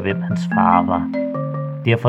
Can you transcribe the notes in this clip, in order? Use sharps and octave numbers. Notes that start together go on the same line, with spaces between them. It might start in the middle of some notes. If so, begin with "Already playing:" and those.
Already playing: C5
F3
F3
A3
C4
C4
C4 D5
D3
D3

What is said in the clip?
hvem hans far var. Derfor